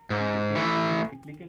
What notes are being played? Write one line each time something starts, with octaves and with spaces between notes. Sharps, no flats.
G#2
E3 A3